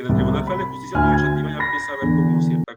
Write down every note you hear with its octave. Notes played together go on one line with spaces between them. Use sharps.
C2
B5
D2 G#5 F6
G#6
B5 A#6
E2 D3